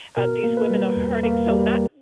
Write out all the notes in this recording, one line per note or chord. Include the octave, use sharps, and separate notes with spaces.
B2 A#4
A#3
B4
G3
E2
A#3
G3